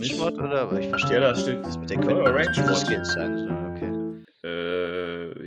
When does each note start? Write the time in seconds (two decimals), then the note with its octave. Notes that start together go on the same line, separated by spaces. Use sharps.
0.09 A3 D4
0.40 C#3
0.71 G3 C#4
0.93 F6
1.02 C#3 E6
1.34 G3 C#4
1.64 E2
1.95 C#3 G3 D4
2.26 E2 F6
2.47 G6
2.57 C#3 G3 D4
2.68 F6
2.87 F2 G6
3.09 G6
3.19 E3 A3 E4
3.50 F2
3.81 E3 A3 E4